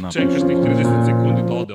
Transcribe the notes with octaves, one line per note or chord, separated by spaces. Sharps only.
F3 C#4
F3
A#2
A#2
F3
F3